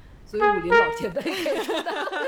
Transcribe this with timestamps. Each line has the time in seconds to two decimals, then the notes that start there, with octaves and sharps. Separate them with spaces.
0.41 G#4
0.71 A#4